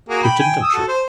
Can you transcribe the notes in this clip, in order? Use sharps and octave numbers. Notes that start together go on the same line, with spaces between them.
A#3 F#4 G#4
G5 B5
G5 G#5
D#6 E6
F#4 A4
C5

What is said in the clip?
就真正是